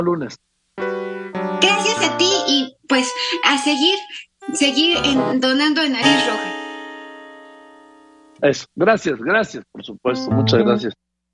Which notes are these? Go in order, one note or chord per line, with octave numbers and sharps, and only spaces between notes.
G3 F#4 B4
F#3 G3 D4
A#2 F#6
C5 F5
B4
G#5
G4
D2 B3 F6
C3 E3 G#3
C#4 D#4 G#4 A4 D#5 F5
C4
A2
G#3